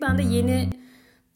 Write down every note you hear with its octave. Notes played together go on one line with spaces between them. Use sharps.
F#2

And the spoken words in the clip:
Ben de yeni